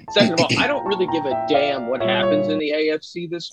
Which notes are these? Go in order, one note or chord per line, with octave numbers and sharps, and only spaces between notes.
A5
A#2 F3 E5 G5
F5 A5
G5 A#5
A5 C#6
A#2 F3 G5 A#5
E5 G5
D5 F5
A#2 G3 C#5 E5
C#5